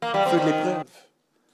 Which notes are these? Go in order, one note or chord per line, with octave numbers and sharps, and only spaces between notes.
A#3
G3
C4
D#3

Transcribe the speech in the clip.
feu de l'épreuve.